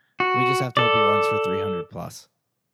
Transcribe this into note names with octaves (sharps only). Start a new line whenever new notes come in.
F#4
A4 D5